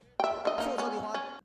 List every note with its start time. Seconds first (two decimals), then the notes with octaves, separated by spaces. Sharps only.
0.20 E5 G5
0.45 D3 D#5
0.58 A#3 D#4
0.78 B3 C#4
1.14 C#4